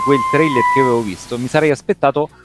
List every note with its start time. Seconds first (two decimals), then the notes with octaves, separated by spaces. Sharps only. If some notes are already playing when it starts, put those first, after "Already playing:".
Already playing: C6
0.52 B5